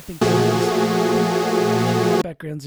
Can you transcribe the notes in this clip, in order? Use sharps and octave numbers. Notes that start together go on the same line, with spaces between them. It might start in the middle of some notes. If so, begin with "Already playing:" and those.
A#2 F3 A3 F#4 G#4